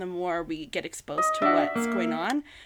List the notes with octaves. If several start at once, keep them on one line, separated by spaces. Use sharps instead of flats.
D#5
D4 F#4 E5
A#3